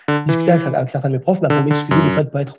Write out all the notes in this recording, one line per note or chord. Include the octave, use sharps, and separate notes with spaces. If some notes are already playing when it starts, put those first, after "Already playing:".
D3
E3
D3
D3
F#2